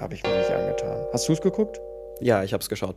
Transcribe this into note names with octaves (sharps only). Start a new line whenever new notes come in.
F#4 A#4 C5 D5 G5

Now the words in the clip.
Habe ich mir nicht angetan. Hast du es geguckt? Ja, ich hab's geschaut.